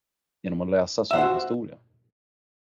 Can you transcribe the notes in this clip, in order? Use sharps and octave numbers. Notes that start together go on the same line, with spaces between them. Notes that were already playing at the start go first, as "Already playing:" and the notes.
F4 F#4 C5 E5 F#5